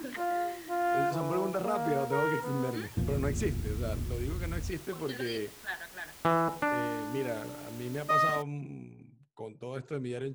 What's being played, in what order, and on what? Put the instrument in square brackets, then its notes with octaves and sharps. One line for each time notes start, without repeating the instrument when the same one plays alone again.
[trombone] F4
F4
E3
A#3
A#4
B3
[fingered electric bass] D#1 B1 F2 A#2
[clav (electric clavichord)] E3
D4
[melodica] D#5 D#6